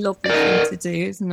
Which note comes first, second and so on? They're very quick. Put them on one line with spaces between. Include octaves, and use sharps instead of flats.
D5 A#4 D#5